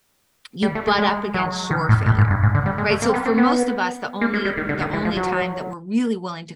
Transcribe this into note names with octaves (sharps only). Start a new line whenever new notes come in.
G3
A3
G#3
G#3
F#3
D#3
A2
A2
G#2
G2
G#2
D3
G3
G#3
A3
A#3
C4
B3
C4
B3
A#3
G#3
G3
D#3
D3
D#3
E3
F3
F#3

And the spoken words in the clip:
you butt up against shore failure right? So for most of us the only the only time that we're really willing to